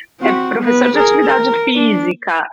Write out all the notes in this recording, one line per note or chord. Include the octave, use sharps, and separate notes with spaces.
C4 F#4
B3 B4
G#4 A#4
A#4
D4